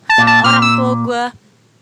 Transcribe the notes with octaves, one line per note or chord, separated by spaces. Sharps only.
A5
A#2
A5
A#2 F6
E6